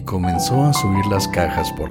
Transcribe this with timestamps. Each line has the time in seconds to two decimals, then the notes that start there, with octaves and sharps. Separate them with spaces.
0.23 F#5
0.34 F#2 E3 G5
0.54 F#5
0.75 C6
0.95 B5
1.16 G2 E3 A5
1.37 G5
1.57 A5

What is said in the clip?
comenzó a subir las cajas por